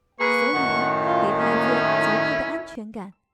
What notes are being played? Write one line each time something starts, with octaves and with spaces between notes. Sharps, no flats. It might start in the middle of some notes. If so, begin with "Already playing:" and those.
A#3 G#4 B4 C#6
F#2 A2 D#3 F#5
F4
A#3 C#4
E4